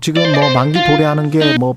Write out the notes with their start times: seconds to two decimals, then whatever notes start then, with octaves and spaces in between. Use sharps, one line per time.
0.17 D5
0.25 C5
0.34 D5
0.42 C5
0.75 F4
1.41 D#4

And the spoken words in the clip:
지금 뭐 만기 도래하는 게뭐